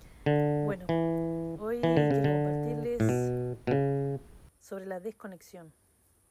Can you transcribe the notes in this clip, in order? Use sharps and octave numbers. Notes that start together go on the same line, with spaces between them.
D3
E3
E3
D3
C#3
D3
A2
B2
B2
C#3